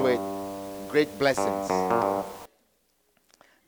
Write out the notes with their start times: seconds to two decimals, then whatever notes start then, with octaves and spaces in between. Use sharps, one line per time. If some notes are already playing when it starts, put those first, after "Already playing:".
Already playing: G2
1.38 G2
1.70 F#2
1.91 A#2
2.02 G2